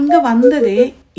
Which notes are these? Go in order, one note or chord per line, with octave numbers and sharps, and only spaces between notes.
F5
B4
A#4
B4